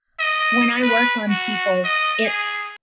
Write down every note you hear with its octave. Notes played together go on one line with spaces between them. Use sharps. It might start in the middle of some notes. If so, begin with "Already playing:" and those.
D#5
B4
F#4
D#5
G#4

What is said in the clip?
when I work on people, it's